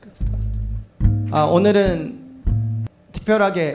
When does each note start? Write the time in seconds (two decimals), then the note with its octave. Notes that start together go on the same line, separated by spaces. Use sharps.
0.21 G#1 A2
1.00 G#2 A#3
1.86 C4
2.47 A2 A#3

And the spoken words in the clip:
good stuff. 아, 오늘은 특별하게